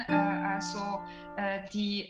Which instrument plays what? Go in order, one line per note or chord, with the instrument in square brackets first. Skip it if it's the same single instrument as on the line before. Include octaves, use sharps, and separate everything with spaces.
[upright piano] F3 D4 A5 F6 A6 D#7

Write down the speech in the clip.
äh, also äh, die